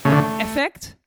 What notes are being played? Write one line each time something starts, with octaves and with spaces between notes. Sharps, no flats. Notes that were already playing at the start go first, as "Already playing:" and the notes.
C#3 A3
D3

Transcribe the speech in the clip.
Effect?